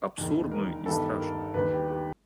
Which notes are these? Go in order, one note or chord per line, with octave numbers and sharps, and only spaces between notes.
E1 D#2 D#3
A#4
G1 G2 D#3 G3 A4
A#4
D#2 D#3 G3 B4
G4
G4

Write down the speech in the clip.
абсурдную и страшную.